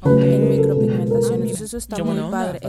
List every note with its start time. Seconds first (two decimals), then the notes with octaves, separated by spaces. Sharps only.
0.05 C#3 F#3 A3 B4
0.23 B4
0.41 A#4
0.58 A4
0.76 B2 G#3 A4
1.11 A#4